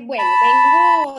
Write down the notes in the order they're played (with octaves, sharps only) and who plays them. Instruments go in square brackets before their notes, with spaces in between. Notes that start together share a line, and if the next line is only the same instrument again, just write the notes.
[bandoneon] A5 B5